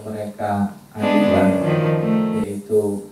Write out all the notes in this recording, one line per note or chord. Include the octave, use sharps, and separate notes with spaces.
G#3 B3 D4
F#2
D#3 F3
A3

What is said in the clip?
mereka ajukan yaitu